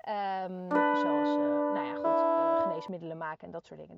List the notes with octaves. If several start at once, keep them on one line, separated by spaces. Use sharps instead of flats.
D4 B4
E4